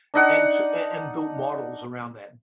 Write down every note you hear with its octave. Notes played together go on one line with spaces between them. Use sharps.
D4 D#4 F#5